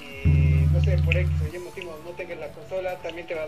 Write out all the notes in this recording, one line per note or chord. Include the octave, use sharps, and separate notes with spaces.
E2 D3